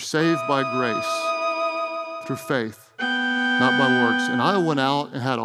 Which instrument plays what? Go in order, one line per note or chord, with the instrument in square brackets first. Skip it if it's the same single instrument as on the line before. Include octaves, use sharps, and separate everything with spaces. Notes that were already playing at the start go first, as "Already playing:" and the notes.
[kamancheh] E4 D#6
[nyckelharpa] B3 G5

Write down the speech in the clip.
saved by grace through faith, not by works. And I went out and had a